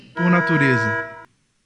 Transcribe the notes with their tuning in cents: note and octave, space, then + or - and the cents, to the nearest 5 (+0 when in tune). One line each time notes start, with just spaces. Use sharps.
E4 +0 A#4 +35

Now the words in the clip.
por natureza